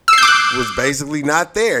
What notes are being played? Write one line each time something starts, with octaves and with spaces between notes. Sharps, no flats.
D6 E6 F#6 G6 C7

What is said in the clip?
was basically not there.